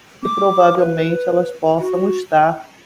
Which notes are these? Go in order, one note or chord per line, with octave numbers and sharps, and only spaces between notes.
D6
B4
F#4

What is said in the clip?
e provavelmente elas possam estar